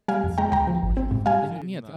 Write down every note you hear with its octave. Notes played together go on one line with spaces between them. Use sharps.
G3 F5 G#5
F2
G#3 G5 A#5
D2 G5 A#5
F3
G#1
C4
G#2
G3 F5 G#5